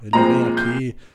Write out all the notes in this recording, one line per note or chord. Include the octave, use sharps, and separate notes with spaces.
A#2 F3 G#3 C4 A#5
G6